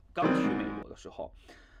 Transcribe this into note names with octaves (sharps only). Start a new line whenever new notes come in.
D#3 E3 F#3 G3 C4
G#2